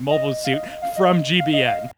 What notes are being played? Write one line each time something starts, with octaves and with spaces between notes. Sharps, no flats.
D#5
F5
D#5
F5
D#5
F5
D#5
F5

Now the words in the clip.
mobile suit from GBN.